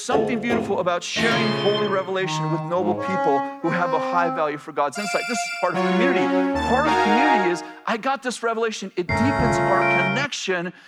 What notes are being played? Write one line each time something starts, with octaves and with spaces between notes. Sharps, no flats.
D3 F3 G#3 A3
C2 F#2 A3 A#3 C6 D#6
B2 D#3 A3 F4 D#5 F#5
C#3 F3 C#4 C6
D#3
G#2
C#4
C4
F5 D7 E7
F#3 F4 C#5
F#3 C#4
D#2 A5 A6
D#4 F#4 A#4 F5 G#5 A#5
G#2 A3 C#4 A#4 C7
C#3 G3 F4
F6 D7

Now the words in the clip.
something beautiful about sharing holy revelation with noble people who have a high value for God's insight. This is part of community. Part of community is I got this revelation. It deepens our connection